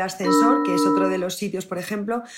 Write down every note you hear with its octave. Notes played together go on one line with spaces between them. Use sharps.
D4 A#4 B5 E6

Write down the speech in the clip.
ascensor, que es otro de los sitios, por ejemplo,